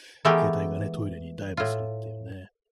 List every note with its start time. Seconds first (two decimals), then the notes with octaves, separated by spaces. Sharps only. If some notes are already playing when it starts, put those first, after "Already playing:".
0.25 E3 G#3 A3 B3 G4 A#4
1.57 A2 F4